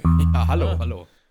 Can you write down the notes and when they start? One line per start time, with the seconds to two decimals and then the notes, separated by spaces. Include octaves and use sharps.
0.05 E2